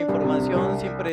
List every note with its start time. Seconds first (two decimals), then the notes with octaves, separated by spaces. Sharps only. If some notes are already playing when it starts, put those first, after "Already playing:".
Already playing: D4
0.08 C2
0.24 C3
0.39 C3
0.56 C2
0.71 G3